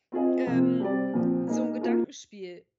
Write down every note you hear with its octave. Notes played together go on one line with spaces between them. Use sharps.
C4 F4 G#4 D#5
C3 F3 C4
G3 C4 G4 D5
A#2 F3 C4
A#3 D#4 G#4
A#3 F4 A#4